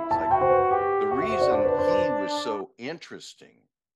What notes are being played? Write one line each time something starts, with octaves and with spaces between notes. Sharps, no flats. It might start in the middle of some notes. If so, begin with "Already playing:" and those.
Already playing: E4
A5
F#4 G5
C5
B4
G4 G5
F#4 F#5
E5
C5
D5
D4 C5
B4
C5
C5